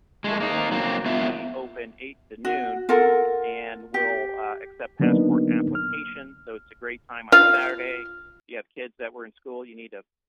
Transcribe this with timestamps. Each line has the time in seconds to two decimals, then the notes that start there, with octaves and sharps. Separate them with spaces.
0.24 G#3 A3
0.40 A#3 D#4
0.71 F#3 A#3 C4
1.06 B3 F4 A#4 E5 F5
2.45 F#4
2.89 F4 A4 A#4 F#5
3.94 G4
5.00 D3 F#3 A#3 B3 D4 D#4
5.75 F6
7.32 F4 F5